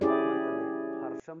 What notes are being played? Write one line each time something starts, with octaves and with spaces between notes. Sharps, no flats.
C#4 E4 G4 G#4 D5